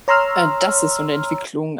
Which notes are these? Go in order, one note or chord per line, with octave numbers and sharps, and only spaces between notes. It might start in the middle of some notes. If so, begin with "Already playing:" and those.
C#5 A#5 C6 E6 F6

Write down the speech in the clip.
Äh, das ist so eine Entwicklung.